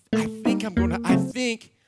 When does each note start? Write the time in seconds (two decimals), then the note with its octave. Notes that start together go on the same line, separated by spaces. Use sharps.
0.13 A#2 A3
0.45 G3 A#3 D#4
0.77 E2 A#3
1.09 C#3 F#3 A3 C4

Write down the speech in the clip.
I think I'm going to, I think